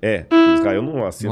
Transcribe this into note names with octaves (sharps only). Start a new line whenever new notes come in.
E4